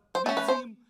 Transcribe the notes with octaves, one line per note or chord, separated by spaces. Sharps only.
C5
A3 C#4
B4
C5